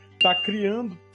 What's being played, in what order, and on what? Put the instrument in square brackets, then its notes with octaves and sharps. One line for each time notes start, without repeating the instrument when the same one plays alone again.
[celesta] F7